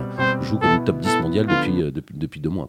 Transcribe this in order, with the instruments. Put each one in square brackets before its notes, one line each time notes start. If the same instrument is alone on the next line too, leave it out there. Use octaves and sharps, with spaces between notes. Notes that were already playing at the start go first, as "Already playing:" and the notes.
Already playing: [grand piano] B2 G3 C4
[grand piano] B2 G3 C4 [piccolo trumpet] C5
[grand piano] B2 B3 E4 [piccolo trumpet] A4
[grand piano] B2 B3 E4 [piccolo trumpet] A4
[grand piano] D3 F3 B3 D4 [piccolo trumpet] F4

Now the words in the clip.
joue comme une top 10 mondiale depuis, euh, depuis, depuis, deux mois.